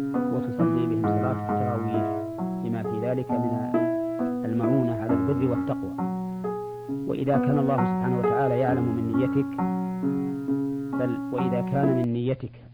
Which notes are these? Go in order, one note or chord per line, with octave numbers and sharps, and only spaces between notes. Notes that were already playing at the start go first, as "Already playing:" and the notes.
Already playing: C#3
B3
E3
G#2
G#2
E4
F#3
G#4
B2
E4
B3
E4
F#2
C#4
F#3
G#4
C#3
B3
F#3
G#4
F#2
C#4
F#3
C#3
C#3
C#4
F#3
E4